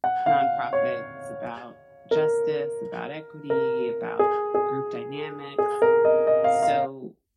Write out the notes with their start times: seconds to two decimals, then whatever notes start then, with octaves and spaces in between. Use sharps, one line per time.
0.04 F#5
0.26 F5
0.73 C#5
2.11 A#4
3.50 A#4
4.19 G#4
4.55 G#4
5.58 G#4
5.82 A#4
6.05 D#5
6.27 D#5
6.44 F5
6.63 F5